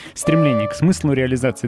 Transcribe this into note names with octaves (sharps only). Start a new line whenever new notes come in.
D5